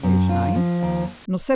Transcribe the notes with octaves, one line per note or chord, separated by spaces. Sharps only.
F#2
F4
F3
D#2